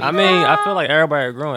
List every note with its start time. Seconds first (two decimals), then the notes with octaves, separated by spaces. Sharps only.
0.14 D#5
0.23 F#4
0.31 G#4